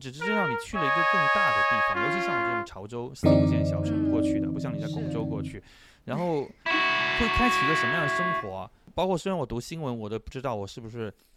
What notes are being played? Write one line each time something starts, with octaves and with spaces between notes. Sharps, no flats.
A#4
C#5 D#5 G#5
C#4 F4
F#2 D3 E3 C4 D#4 D5
E4 F#4